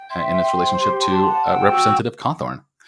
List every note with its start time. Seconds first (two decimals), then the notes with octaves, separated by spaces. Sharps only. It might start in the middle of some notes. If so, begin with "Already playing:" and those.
Already playing: G5
0.10 E5 C6
0.33 G5
0.55 C5
0.78 G4
1.01 A5
1.24 F#5
1.47 G5 E6
1.70 F#4